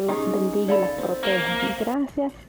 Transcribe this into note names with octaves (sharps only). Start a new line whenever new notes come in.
C#4 D#4 G4 G#4 C#6
A4 D5 F5 B5
C4
A#3